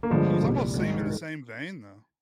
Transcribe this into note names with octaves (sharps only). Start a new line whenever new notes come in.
A#3
G1 G2 D3 F3 G#3
C2 A#2 G3 A#3
G#1 G#2 D#3